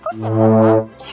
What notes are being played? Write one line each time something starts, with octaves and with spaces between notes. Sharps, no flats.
A2